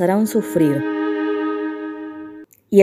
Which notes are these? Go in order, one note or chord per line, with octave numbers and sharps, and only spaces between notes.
D#4 G#4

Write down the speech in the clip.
harán sufrir. Y